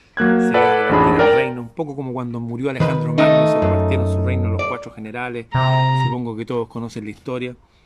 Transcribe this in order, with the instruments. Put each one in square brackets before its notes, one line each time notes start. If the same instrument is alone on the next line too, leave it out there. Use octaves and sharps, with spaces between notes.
[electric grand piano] F#3 A#3 F#6 G#6
A4 B4 D5 F#5
A1 F2 G#2 D4 G#4 B5
A#4 D5 G5 A#5
[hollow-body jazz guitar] D#3 B4 B5
[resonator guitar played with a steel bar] A3 D#4
[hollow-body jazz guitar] F#2
D5
[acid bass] C3 [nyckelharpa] A#5